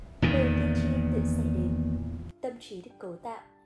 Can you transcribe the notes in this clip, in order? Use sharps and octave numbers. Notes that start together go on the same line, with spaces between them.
E2 A#2 D#3